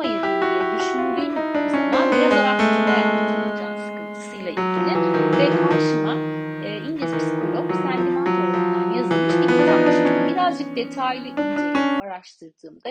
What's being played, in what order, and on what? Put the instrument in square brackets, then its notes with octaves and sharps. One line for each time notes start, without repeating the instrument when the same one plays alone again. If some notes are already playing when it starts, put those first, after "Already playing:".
[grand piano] E4
G4
F#4
G4
F#4
F4
E4
D#4
D4
C#4
C4
B3
G#3
A3
G#3
F#3
F3
E3
D#3
E3
F3
D#3
E3
D#3
F3
F#3
F3
F#3
F3
E3
F3
B3
D4
D#4
D4
C#4
D4
D4
C#4